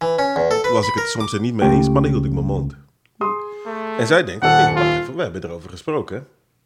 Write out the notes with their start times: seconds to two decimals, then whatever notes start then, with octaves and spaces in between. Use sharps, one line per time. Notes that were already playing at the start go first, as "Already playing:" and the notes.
0.01 E3
0.19 C#4
0.36 E2
0.51 A4
0.64 B4
0.83 B5
0.98 A#4
1.20 D6
1.62 C#2 A3 C#4 G4 G5
3.21 G#4 C6 D#6
3.67 A3
4.42 D#1 A4 F#5
4.76 F4